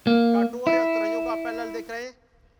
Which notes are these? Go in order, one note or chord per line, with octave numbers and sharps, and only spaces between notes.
A#3
E4